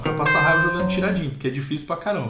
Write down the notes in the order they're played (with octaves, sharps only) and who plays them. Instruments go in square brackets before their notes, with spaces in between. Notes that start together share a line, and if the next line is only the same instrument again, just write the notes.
[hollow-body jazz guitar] D#3
[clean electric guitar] C5
[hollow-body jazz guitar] F#2